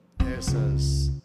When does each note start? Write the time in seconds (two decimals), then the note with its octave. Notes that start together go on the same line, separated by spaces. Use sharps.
0.20 C4
0.47 C#2